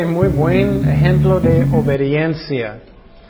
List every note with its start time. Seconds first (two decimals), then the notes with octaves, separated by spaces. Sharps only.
0.22 C#2 C3 D4
0.33 C#4
0.43 C4
0.54 B3 C#4
0.83 D2 D3
1.44 F#1 F#2 C#3 A#3 C4
1.58 B3 C#4
1.73 A3 B3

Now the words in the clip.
y muy buen ejemplo de obediencia.